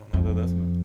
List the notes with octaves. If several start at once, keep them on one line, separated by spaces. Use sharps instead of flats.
F2